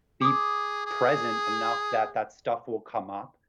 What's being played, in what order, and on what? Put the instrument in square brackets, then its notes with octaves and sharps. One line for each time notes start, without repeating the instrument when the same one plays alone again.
[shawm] G#4 [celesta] D6 D#6
[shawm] G#4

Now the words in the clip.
be present enough that that stuff will come up.